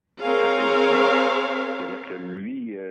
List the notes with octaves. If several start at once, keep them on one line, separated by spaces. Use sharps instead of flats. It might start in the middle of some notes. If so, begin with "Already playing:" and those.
C4 G#4 A#4 C#5 F5